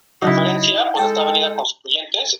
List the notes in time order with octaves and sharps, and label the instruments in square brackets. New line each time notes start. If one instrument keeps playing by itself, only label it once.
[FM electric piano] C#3 F#3 F#4 [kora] D#4 E4
[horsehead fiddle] G#3 A4 [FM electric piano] G5 A5